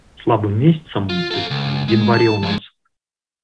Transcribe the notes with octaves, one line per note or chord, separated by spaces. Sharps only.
F4
A4 F5
C#2
G#3
A5
F2 G#3